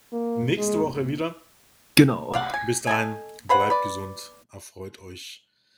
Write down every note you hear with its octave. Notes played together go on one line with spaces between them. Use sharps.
A#3
G#3
D5 F5 F#5
G#5
A4 D#5 G#5
C#3 B4 C5 F#5
B4 D5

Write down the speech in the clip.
nächste Woche wieder. Genau. Bis dahin, bleibt gesund, erfreut euch